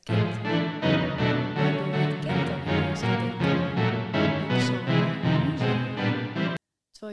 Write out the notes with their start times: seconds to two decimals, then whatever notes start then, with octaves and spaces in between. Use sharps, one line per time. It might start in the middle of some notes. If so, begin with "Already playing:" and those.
0.08 A2 F3 G#3
0.45 E3 A3 D4
0.82 E2 C#3 F#3 B3 D#4
1.18 B2 F#3 A3 D4
1.56 D3 F#3 A3 C#4
1.93 D3 F#3 A3
2.29 F2 C#3 F#3 A#3
2.66 F#2 D#3 G#3 C#4 F4
3.02 A#2 F#3 A#3
3.39 F2 C#3 F3 G#3 C#4
3.76 A#2 F#3 A3
4.13 G2 D#3 G#3 C#4 E4
4.49 B2 F#3 B3
4.87 C3 E3 G#3
5.23 F2 C3 D#3
5.60 B2 G#3 C4
5.97 A#2 G3 B3 D4
6.35 E3 G3 C4